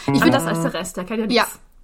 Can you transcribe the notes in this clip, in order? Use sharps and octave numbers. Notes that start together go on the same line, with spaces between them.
C#3
F2
B2
E3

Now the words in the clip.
Ich finde Anders als der Rest, der kann ja Ja, nichts.